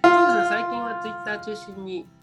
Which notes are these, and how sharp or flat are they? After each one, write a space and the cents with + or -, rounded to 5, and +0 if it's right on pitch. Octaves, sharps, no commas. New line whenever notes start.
F4 +0